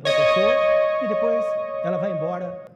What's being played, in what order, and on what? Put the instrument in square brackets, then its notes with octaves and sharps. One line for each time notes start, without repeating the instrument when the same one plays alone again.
[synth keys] C#5 D#5